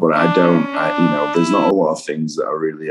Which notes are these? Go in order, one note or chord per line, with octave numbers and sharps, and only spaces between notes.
D4
C#4
D4
E4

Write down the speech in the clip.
But I don't, I, you know, there's not a lot of things that I really